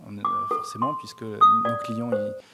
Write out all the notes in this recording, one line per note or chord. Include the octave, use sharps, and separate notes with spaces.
D6
A4
C6
D#6
D5
C5